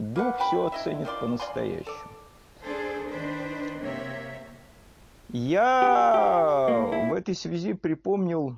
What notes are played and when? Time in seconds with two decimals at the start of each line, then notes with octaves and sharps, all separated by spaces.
0.16 A#3 B4 F#5
0.39 F#4 G5 B5
0.72 E4 D#5 E5
1.05 D#3 F4 D5 C6
1.40 D5 F5 G#5 C6
1.87 A4 D5
2.62 D4 G#4 A4 C5
3.08 D#3 D4 B4 C5
3.80 C3 A#3 C#5 E5
5.82 G4
6.14 G4
6.68 A#3
6.92 E4